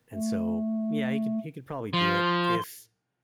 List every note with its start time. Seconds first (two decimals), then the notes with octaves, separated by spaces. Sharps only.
0.15 A3
1.93 F3 C6